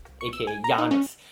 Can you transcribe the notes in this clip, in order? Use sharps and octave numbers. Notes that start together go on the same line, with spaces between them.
C#6
E6
G#5
A#5
D#4
C#4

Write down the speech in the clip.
，A.K.A. Giannis